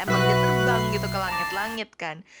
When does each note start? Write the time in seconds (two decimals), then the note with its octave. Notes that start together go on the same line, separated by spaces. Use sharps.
0.08 B1 F#4 B4 E5 F#6
0.75 C7
1.28 A5 A#5 D6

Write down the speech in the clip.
Emang dia terbang gitu ke langit-langit kan.